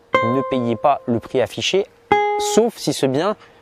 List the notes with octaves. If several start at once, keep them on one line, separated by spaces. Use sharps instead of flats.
C5
G#4